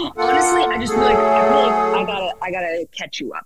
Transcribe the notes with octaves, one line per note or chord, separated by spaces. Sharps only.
A#3 F4 A4 F#5
F#3 A3 G#4 A4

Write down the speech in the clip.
honestly, I just feel like, I feel like I gotta, I gotta catch you up.